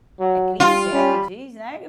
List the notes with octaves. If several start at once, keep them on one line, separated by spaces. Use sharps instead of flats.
F#3
G3 F4
G3 C#4 B5